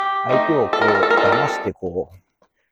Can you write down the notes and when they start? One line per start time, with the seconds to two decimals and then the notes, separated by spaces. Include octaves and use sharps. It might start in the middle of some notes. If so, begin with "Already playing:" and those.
Already playing: G4
0.29 D#3 A3 C4 D#4
0.73 A4
0.81 A#4
0.88 A4
0.95 A#4
1.03 A4
1.10 A#4
1.17 G3 C4 D#4 A4
1.25 A#4
1.32 A4